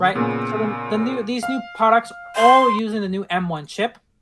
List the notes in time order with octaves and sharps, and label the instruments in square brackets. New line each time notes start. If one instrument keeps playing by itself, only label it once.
[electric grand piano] A#2 C#3 B3
F5
[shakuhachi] C6